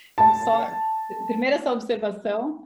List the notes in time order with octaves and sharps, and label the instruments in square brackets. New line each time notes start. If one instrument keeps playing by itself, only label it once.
[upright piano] A5